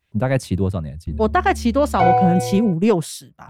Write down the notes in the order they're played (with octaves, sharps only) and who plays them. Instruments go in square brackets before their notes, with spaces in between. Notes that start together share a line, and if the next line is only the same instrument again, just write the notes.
[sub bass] D2
[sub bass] A#2 [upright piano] B4 F#5